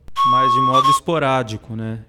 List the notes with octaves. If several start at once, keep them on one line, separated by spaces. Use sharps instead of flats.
C#6
D6
C#6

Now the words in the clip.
mas de modo esporádico, né?